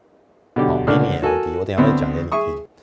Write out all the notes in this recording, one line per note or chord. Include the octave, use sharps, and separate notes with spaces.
B2 D3 F#3 G4
C#2 D3 A3 D4 F6
F#4 A4 A#4 G#5
D2 B3 C4
G#4 E5 C#6 D#6